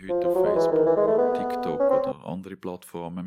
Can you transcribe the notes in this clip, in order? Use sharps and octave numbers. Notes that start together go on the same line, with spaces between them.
F3
F3
F#3
G#3
E3
D#3
E3
G#3
A3
B3
C#4
C4